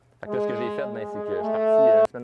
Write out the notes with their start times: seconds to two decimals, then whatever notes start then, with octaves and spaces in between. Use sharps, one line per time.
0.27 G#3
0.84 G#3
1.12 G#3
1.41 A3